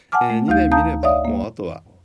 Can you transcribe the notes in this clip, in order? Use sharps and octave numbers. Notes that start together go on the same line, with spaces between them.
F#5 G#5 A5 D6 F6
A3
D2 D#4 F5 G6
F5 A5 A#5 D#6 G6
C#5 D5 E5 F5 D#6
A#3